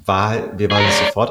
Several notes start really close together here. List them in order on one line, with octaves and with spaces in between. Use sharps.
G#4 G#5 A#5 C#5 D5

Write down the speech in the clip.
war, wir waren sofort